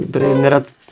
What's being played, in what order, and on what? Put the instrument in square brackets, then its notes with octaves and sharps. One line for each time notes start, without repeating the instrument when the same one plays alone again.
[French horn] G3 [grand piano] C5
[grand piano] B4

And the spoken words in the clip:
který nerad